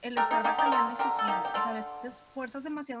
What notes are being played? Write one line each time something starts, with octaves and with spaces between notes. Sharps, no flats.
A3 G4 A#4
D#4 G4
D3 D#4 G4
D#4 G4
A#4
A#3 F4 A4
D3 G4 A#4
A4
A#3 D#4 G4
G4
D3 F4 A4